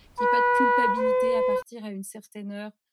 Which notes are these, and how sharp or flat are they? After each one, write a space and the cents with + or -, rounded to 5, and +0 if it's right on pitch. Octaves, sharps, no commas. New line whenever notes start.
B4 -20
B4 +45